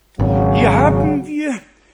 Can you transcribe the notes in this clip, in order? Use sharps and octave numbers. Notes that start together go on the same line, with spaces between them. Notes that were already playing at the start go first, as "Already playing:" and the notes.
G#1 C#3 F#3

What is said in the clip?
Hier haben wir